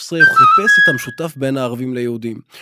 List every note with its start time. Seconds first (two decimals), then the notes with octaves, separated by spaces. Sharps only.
0.20 G6
0.36 E6
0.44 D#6
0.51 E6
0.66 G#6